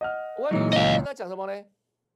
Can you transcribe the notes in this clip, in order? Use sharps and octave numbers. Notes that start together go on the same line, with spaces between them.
D#5 F#5 F6
A#2 E3 F#3 G#3 D#4 C#5
C#2 C#3 D#5 F5